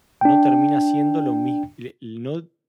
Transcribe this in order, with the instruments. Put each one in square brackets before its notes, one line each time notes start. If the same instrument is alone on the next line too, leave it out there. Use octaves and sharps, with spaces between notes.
[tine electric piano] D4 G5